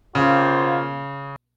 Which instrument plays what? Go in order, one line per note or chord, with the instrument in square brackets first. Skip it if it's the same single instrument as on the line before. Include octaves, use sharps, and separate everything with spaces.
[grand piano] C#3 [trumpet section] A#3 F4 C5